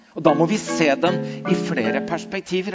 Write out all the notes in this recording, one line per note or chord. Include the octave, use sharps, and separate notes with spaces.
E3 B3 E4 A4
B3 E4 B4 D5
D3 A3 C4 G#4 C5
F3 G#3 D4 F4 G#4
A3 C4 G#4 D5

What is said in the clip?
Og Da må vi se den i flere perspektiver.